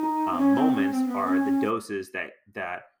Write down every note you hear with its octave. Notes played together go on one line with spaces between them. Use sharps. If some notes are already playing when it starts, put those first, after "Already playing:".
Already playing: D#4
C4
C#4
C4
C#4
C4
C4
B3
C#4
C#4